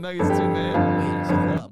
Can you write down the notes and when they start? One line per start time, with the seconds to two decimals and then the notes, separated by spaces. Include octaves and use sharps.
0.19 G1 F2 D3 A4
0.30 G4
0.39 A4
0.74 G1 F2 D3 F4
1.29 G1 F2 D3